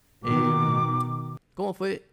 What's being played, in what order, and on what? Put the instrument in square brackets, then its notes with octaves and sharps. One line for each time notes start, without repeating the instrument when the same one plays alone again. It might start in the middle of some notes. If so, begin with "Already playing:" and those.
[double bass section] B2 D#3 [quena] D6